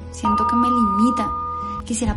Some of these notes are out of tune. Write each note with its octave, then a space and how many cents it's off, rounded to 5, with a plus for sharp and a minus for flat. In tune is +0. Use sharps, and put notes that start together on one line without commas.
A#5 +20 D#6 -40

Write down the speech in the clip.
siento que me limita. Quisiera